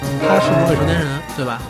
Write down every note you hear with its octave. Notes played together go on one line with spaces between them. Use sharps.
C#3
D#4 G#4 A#4 C5 C#5
C#3 E5 G#5
F2 C#5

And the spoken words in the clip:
他是不是未成年人，对吧？